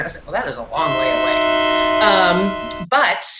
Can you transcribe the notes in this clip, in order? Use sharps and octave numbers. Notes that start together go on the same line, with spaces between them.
D#4 F#4 E5 C6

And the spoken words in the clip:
I was like, "Well, that is a long way away." Um, but